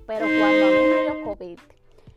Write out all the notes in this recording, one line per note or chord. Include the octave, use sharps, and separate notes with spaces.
D#4 C5